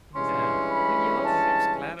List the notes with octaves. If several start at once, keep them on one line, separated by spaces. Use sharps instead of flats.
G2 E3 G#3 C#4 C6
B5
A5